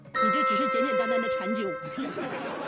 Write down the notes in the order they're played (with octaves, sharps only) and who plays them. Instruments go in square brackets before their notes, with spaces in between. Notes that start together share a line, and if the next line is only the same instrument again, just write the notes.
[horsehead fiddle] C5 [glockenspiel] E6 A#6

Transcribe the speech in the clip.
你这只是简简单单的馋酒。